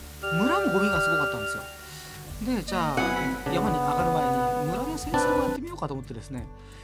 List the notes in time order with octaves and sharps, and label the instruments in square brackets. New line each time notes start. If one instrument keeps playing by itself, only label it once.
[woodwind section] G4 D5 F6
[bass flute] A#3 [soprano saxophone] D#5
[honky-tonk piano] F#3 B3 E4 [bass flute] C4 [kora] F#5 [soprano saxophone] G#5
[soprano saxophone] B5
[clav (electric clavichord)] C#3 D4 [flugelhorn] B3
[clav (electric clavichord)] C4 D4 A5 [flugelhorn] B4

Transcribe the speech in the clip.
村もゴミがすごかったんですよ。でじゃあ山に上がる前に村の清掃もやってみようかと思ってですね